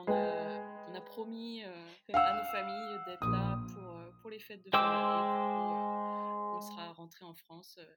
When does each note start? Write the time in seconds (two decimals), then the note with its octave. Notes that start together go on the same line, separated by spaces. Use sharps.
0.07 G#3 B4 G5 G#5
2.14 F5 F#5 E6
3.22 A#1 D#6
4.73 G#3 C5 G5 D6 E6